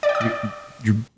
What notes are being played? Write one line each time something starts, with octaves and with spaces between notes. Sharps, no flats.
D5
G5
D#6
D5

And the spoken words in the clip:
you're, you're,